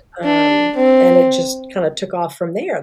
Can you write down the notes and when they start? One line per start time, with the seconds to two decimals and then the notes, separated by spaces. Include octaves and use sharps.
0.24 D4
0.77 C4